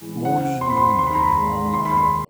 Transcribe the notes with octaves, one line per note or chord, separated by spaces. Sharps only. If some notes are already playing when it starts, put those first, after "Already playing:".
Already playing: A2 E3 G#3
C4 F#5
C4 C6
B5
C6
D#2 C6
B5
A#5
B5
G#3
D#2 C6
B5
C6